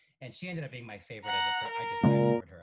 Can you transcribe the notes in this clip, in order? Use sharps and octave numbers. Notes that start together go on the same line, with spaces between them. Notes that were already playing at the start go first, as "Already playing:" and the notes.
F#5 A#5
A#4
A#2 C#3 G#3 A#3